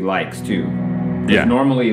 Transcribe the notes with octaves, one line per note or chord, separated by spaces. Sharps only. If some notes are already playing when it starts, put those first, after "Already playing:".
E2 B2 F#3 C#4